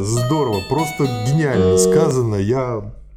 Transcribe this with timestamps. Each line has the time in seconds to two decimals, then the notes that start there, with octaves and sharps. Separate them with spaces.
0.17 D#5
0.53 A5
0.78 F#5
1.04 B3
1.53 F#2